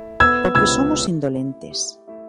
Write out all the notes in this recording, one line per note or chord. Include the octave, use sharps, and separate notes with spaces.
B3 E6 G#6
C#2 E6 G#6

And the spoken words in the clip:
porque somos indolentes,